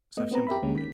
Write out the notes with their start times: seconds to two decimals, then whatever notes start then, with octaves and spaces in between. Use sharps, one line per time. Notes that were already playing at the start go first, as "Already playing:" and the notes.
0.17 A3 B3 D#5
0.31 B3 C4 B4 A#5
0.47 G4 A#4 E5 B5
0.63 D2 D3 G#3 A#3 C#4
0.75 D#3 B6